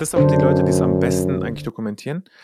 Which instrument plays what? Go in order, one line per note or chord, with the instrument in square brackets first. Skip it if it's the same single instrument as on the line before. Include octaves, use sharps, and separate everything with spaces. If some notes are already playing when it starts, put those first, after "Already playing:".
[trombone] F#2 [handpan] D3 D4 C5